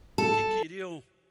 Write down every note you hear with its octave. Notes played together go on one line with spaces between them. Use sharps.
A4